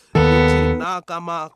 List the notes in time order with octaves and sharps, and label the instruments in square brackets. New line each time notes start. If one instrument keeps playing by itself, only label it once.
[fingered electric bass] D#2 D#3 [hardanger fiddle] B3 [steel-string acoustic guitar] A4